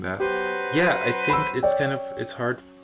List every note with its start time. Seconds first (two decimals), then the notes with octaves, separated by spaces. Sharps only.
0.20 F#3 G4 B4 C5
1.30 B5 E6
1.63 C#5 D5 G5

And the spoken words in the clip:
that. Yeah, I think it's kind of it's hard